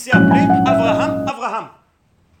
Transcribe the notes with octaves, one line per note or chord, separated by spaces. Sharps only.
A#1 G#2 F#3 C#4 E4 F#6
G#5
F#5
E5
D#5